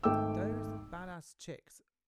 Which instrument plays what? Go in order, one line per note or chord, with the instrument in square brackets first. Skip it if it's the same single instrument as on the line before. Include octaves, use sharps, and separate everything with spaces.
[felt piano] G#1 A3 G5 D6 E6